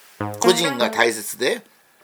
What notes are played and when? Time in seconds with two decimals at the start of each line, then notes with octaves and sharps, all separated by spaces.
0.20 G#2
0.44 A#3
0.64 C#4
0.81 A3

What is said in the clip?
個人が大切で